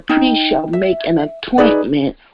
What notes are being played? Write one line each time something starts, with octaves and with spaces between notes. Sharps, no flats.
D#4 G5
E5
D#4 G#4 B4 D5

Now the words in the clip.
priest shall make an atonement